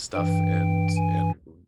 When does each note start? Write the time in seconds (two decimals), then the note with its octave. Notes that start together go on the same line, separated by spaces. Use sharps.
0.15 G2 E3 G5
0.96 G#5